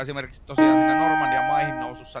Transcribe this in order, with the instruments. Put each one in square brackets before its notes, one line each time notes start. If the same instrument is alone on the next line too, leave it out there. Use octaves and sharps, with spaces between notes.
[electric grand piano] D#4 [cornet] G5